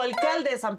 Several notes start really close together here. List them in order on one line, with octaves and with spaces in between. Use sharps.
B5 F5 C#5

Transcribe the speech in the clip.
alcalde de San